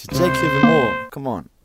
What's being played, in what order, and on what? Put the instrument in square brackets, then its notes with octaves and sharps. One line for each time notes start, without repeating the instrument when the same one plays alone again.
[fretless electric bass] C#2 C3 [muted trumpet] C5
[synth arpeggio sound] A#3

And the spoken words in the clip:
Jake Livermore, come on.